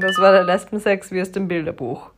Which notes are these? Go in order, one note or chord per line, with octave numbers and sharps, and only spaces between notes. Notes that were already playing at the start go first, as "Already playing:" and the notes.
A6
F#7
D#6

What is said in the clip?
Das war der Lesbensex wie aus dem Bilderbuch.